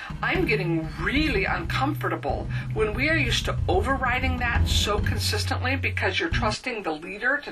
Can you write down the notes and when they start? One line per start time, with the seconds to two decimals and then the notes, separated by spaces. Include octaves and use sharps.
0.10 D#3
0.35 D#3
0.84 C#3
0.99 D#3
1.16 E3
1.31 D#3
1.48 C#3
1.64 B2
2.29 A#2
2.45 B2
2.61 B2
2.77 D#3
2.93 B2
3.09 B2
3.26 A#2
3.41 B2
3.58 F#2
3.73 E2
3.89 E2
4.05 F#2
4.22 E2
4.38 E2
4.55 E2
4.70 E2
4.86 E2
4.98 G#2
5.04 F#2
6.32 A#2